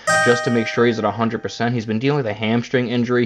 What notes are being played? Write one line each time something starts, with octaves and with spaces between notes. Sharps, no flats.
D#5 G5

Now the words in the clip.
just to make sure he's at 100%. He's been dealing with a hamstring injury.